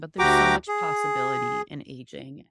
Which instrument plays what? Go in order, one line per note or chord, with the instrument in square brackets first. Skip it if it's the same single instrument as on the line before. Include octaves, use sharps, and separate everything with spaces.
[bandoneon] D2 F#4 G4 G5 A#5 D6
G#4